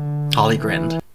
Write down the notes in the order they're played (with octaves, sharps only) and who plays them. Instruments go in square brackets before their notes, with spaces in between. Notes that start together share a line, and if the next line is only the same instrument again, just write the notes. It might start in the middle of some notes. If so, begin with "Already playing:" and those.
Already playing: [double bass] D3
E3